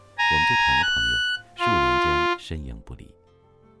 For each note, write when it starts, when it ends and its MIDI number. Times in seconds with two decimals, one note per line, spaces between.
0.18 0.82 80
0.18 0.82 82
0.82 1.35 90
1.59 2.32 65